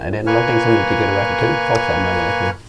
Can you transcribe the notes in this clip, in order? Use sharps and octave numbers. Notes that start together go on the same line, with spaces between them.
A#3 B4 G#5 C#6 F6